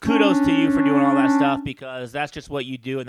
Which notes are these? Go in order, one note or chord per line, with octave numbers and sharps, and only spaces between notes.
C#4 D4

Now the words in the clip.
kudos to you for doing all that stuff because that's just what you do, and